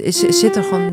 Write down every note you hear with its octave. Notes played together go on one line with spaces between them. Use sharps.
F4
G4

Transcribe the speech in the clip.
is, zit er gewoon